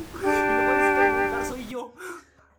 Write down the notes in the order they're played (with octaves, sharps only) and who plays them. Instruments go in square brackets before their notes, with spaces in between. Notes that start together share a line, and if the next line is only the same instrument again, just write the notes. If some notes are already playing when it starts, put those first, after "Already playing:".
[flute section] D4 G4